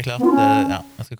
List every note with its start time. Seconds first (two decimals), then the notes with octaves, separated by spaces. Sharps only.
0.19 B3
0.25 F4
0.30 C#4